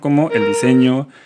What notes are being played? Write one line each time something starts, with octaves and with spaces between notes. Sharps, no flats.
A#4